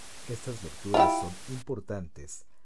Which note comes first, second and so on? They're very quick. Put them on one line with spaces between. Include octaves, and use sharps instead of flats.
F4 E4 G4